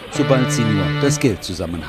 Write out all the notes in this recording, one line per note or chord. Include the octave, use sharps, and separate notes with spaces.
D3